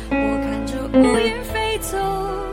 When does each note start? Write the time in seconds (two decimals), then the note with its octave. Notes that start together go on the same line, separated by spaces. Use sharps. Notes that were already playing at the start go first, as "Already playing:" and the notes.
0.11 C#4
0.94 C4
1.04 B3
1.14 A#3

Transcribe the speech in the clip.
我看着乌云飞走，